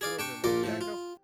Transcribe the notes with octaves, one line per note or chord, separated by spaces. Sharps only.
G#4 D5 F5
D4 G5 C#6
A#1 A#2 F4 D5 A#5
A2 F3
F4